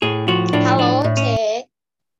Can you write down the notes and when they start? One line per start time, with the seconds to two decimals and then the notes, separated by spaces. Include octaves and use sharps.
0.02 A2 G#4
0.28 F3 F#4
0.53 A2 D4
0.79 A2 D4
1.04 A2
1.17 C#4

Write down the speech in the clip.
Halo, Cek.